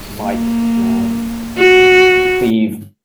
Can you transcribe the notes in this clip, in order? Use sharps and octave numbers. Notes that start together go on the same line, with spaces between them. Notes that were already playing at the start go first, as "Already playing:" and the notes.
A#3
F#4